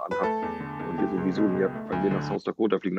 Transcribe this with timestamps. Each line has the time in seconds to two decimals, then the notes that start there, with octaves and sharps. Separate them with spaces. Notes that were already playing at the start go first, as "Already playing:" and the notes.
0.11 B4
0.23 A3 A4
0.42 E2
0.60 D3
0.79 E2
0.98 A3 G4
1.17 C#2
1.36 B2
1.55 C#2
1.73 A3
1.92 D2
2.11 D3